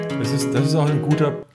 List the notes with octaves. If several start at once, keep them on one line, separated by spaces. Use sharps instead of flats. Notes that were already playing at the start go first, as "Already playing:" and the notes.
Already playing: E3 G#3
C#3
B2
C#3
D#3
D#3 F#3
E3 G#3